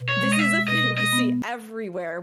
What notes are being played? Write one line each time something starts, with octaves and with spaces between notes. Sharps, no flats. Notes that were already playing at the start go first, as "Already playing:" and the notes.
Already playing: B2
C#5
G#3
D#5
E5
B2 D#5
D#5
B3